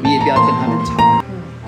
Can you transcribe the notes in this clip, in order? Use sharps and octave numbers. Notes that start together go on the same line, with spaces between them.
A2 E3 A#3 A5
A#5
A2 E3 A#3 C6
A2 E3 A#3
A2 E3 A#3 A#5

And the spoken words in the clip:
你也不要跟他们吵。嗯。